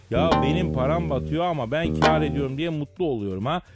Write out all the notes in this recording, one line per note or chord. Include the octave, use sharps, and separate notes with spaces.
F2
D#2 C4 D4
D#2
A#3 C4 E4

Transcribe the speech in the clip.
Ya benim param batıyor ama ben kar ediyorum diye mutlu oluyorum ha.